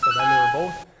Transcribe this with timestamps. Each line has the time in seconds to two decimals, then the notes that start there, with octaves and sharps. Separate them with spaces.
0.03 E6
0.11 F#6
0.19 G#5